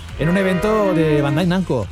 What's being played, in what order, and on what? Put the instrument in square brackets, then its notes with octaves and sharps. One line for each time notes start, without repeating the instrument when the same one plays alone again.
[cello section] F3 G4 B4 D#5 F5
D#4 F4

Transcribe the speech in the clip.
en un evento de Bandai Namco.